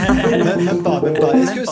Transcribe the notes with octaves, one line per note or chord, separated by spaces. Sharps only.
C4
A#3
F3
G#3
F3
F3
F3
D#3
D#3
C4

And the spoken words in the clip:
même, même pas, même pas. Est-ce que pas.